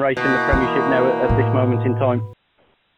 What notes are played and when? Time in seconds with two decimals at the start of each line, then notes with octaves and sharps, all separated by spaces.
0.17 B2 A#3 E4
0.53 E3
1.29 A2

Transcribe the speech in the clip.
race in the Premiership now at, at this moment in time?